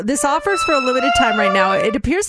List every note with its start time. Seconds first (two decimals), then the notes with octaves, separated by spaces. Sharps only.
0.16 D5
0.50 E6
0.98 F5
1.39 D5